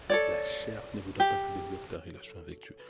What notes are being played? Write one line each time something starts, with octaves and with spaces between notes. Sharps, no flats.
A4 C#5 D5
G4